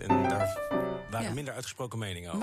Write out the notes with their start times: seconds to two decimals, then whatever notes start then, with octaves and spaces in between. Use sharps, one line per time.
0.09 C2 C3 F#3 A5
0.24 G5
0.40 E5
0.56 D5
0.71 C2 C3 F#3 D5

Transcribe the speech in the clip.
En daar waren ja. minder uitgesproken meningen over.